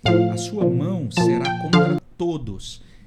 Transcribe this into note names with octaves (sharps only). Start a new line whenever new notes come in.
A2 F3 F5
A#2 F3
A#2 F3 A5
G5
D3 F3 F5